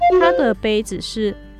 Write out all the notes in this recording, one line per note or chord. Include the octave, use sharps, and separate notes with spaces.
F5
F#4
C5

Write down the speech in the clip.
它的杯子是